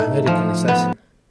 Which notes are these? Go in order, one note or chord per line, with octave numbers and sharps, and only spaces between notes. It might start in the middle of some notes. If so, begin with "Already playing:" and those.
Already playing: A2 A3 D#4
F3
B3